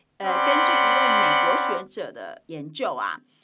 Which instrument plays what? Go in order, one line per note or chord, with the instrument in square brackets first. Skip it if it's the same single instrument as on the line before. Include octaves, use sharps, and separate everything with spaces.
[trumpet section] C4 C#4 D5 F#5 B5 C6